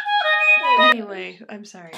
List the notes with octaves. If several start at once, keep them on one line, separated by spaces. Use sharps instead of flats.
G#5
D#5
D#7
B5
D#5